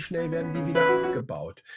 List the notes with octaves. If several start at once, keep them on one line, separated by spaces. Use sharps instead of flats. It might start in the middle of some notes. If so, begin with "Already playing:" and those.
B3
C#4
B3
C#3 C#4
E3 E4 B4
F#3 F#4
F#3 F#4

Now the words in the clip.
schnell werden die wieder abgebaut.